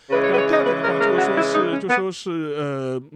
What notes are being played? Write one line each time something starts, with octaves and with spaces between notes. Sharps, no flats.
C#3 E3 G#3 B4
C#5
B4
C#5
D#5
B4
A#4
A#4
F#4
E4
D#4
C#4
B3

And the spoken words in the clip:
然后第二点的话，就是说是，就说是，呃，